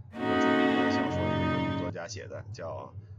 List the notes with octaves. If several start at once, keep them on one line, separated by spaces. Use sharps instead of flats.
A#3 C4 C#4 D#4 F#4 A4
F#2 A#2 C#3 D#4